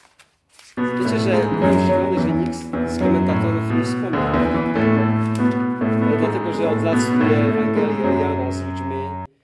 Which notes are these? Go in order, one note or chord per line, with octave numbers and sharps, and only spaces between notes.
B2 B3
B3
A2 A3
G#2 G#3
E3
F#2 F#3
F#2 F#3
E2 E3
E2 E3
F#2 F#3
A2
B2
D2 D3
E2 E3
E2 E3
A2 A3
A2 A3
B2 B3
A2 A3
B3
A3
G#2 G#3
G#3
A2 A3
B2 B3
B3
A2 A3
A2 A3
G#2 G#3
F#2 F#3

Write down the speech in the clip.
Wiecie, że byłem zdziwiony, że nikt z komentatorów nie wspomniał o tym, ale dlatego, że od lat studiuję Ewangelię Jana z ludźmi